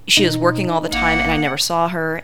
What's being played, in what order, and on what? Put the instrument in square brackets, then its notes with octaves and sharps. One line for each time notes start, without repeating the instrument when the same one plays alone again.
[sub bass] B2 [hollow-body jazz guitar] D#4
[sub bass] G#1 [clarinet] A#3 [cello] F#5